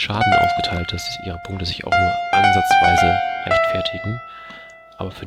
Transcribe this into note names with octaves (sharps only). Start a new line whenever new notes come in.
F#5
F5
F5
G5
F#5
G5
F#5
F5
E5